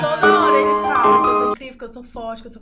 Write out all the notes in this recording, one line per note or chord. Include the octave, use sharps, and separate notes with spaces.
G#3 D#4 G#4 D6
C6
C6
G5
D6
G#3 D#4 G#4 C6
D#6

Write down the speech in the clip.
Toda hora ele fala que eu sou incrível, que eu sou forte, que eu sou